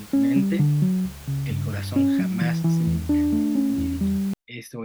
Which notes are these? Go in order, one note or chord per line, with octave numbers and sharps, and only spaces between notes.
C#4
G3
D3
F#3
C#2
C#3
G2
G2
C#4
F#3
E3
E3
E2
D4
A3
C#4
E2
G3